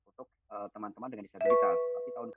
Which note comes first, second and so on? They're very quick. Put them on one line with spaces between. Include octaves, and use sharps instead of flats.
E5 B4 C#6